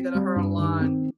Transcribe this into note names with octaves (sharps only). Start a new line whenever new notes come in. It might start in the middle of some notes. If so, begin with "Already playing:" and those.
Already playing: C4
G3
G2
D#3
C4